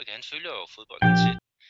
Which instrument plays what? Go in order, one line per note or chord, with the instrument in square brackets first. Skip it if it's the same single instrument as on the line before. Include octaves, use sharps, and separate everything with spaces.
[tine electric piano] A#1 A#2 [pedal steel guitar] G4 G5